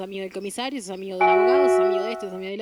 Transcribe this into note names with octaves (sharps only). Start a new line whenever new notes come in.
F#4 E5 G#5